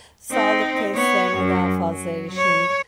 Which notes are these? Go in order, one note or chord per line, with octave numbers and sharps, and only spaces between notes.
C4 D#4
B3 C#5
F#2
F#3
C#5